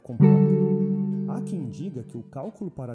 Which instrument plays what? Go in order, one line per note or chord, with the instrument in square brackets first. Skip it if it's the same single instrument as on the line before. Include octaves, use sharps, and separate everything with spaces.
[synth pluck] D3 F#3 G3 F#4 A4